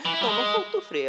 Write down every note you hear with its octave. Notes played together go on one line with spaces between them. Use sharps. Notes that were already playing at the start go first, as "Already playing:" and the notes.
E3
E4
G3
G#3